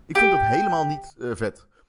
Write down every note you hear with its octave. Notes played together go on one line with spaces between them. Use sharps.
G4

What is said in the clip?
Ik vind dat helemaal niet eh, vet.